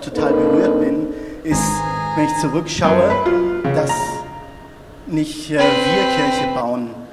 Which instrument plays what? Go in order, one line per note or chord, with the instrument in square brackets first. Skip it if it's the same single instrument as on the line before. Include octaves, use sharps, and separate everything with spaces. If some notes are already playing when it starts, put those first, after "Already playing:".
[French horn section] A#3 C4 D4 D#4 A4 B4
[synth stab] G#1 [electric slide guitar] D#3 B4 C5 [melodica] G#4 G#5 A#5
[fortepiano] F#2
B4
F4
C#3
A#5
[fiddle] C4 B4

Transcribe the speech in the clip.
total berührt bin, ist, wenn ich zurückschaue, dass nicht äh, wir Kirche bauen,